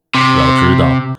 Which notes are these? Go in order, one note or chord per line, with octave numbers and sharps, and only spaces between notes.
C3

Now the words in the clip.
要知道，